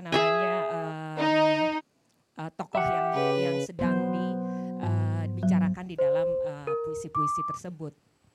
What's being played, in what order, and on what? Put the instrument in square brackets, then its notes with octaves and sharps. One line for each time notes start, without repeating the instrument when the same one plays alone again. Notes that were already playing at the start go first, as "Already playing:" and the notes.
[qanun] G#4 E5 G#5
[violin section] D#4
[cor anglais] G4 [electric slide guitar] E5 F#5
[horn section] C#3 [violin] B4
[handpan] F#3 B3 C5
[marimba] G#2
F#3
[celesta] C5
A#4
D6